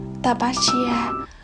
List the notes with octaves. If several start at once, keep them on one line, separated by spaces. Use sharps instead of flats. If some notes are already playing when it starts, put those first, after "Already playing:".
Already playing: C2 C3 G3
D6
E6
E6
E6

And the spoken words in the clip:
Tapasya,